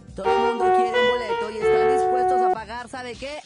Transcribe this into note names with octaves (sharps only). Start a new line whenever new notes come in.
G4 A#4
F#4
B4
A#4
F#4 A4